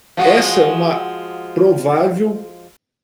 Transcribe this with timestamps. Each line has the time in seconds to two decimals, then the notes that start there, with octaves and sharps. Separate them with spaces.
0.17 F3 G#3 F#4 F5 F#5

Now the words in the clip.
essa é uma provável